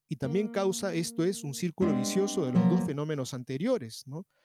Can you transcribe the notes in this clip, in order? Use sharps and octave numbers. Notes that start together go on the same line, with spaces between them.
A#3
G3 G#3 B3 C4 D4
F3 F#3 A#3 B3